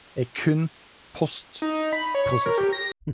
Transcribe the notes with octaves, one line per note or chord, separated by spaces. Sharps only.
D#4
B5
C#5
A#4
G4
A#6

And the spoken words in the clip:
er kun postprosessing.